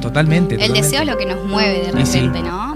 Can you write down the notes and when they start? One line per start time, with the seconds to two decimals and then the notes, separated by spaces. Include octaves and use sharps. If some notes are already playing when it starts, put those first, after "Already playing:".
Already playing: C3 G3
0.28 G3
0.69 G4
1.11 C5
1.53 G3
1.93 E2